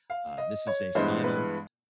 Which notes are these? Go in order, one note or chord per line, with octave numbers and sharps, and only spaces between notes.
F5
D#5
C#5
G2 E3 G#3 B3 C5
B4